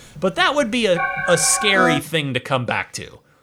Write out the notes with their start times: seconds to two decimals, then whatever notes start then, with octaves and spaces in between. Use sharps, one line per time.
0.96 C#5 F#5 G5
1.75 B3 E4